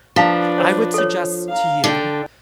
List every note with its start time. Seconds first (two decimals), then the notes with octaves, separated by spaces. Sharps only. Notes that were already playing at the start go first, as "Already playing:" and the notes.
0.16 F3 D4 E4 B4 F5 A5
0.58 C5 C#5
0.94 A4 C#5
1.49 F5 A#5
1.84 D3 G5 A5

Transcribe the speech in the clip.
I would suggest to you